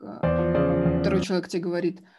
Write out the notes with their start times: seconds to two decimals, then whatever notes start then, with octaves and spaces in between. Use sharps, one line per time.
0.23 E2 C5 D5
0.38 F3
0.55 C#3 C5 D5
0.70 F3
0.86 E2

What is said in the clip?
А, второй человек тебе говорит,